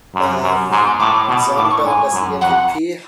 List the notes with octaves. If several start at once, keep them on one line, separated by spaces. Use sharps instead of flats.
F#2
F#2
G#2 G#5
A2 D6
B2
A2 D6
C#6
G#2 G#5
F#2
F2 F#5